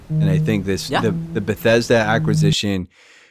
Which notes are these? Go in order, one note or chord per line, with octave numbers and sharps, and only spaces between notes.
D#3
F3
E3
D#3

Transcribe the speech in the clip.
And I think this Yeah. the the Bethesda acquisition